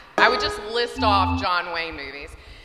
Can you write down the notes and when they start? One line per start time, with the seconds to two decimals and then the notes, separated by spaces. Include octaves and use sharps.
0.18 G#4
0.98 F2 A5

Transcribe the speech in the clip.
I would just list off John Wayne movies.